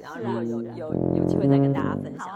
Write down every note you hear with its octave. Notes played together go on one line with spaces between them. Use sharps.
A#2
F1
C#3
G1